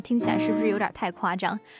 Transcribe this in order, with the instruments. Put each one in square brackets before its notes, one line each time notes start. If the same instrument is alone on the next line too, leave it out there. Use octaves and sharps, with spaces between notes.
[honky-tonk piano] A#2 F#3 [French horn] D#4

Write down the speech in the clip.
听起来是不是有点太夸张？